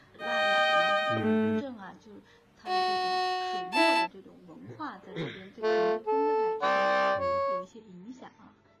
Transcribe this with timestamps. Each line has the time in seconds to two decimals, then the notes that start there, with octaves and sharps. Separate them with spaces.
0.24 D#5 G5
1.20 A3
2.67 F#4
3.73 E4 A5
5.63 A3 F4
6.07 A4
6.63 D5 G5 C6
7.19 C#5